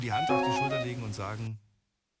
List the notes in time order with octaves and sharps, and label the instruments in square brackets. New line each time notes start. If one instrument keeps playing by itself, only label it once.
[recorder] F#5
[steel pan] C4 F#4 C#5 F5 [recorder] G#5
[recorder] A#5
G#5
D#5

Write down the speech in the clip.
die Hand auf die Schulter legen und sagen,